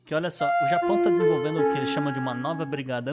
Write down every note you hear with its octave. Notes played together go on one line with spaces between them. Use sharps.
F5
F4
A4
C#4